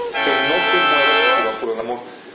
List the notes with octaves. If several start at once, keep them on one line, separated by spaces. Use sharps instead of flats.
C#4 E4 A4 E5 F5 G5